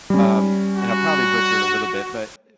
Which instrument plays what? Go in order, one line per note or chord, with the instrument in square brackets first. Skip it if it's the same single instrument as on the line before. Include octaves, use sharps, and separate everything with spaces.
[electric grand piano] G3 C#4
[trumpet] F#4